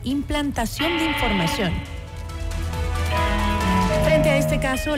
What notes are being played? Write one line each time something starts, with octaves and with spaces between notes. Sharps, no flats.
C#4 D4
G#3 D#5 B5
F#3
D#2 D#5
D#5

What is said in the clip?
implantación de información. Frente a este caso,